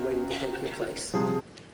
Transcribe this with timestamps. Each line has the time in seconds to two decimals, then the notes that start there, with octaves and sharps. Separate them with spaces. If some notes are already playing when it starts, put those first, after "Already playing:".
Already playing: C#2
1.14 C3 F3 G#4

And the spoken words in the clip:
waiting to take your place.